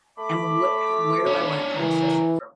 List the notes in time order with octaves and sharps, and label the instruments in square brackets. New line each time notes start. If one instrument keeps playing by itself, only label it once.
[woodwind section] A3 B5 D6
[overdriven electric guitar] C#4 D4
[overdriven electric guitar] C#3 A#4 [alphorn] E3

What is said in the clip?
and what, where do I want to access it from?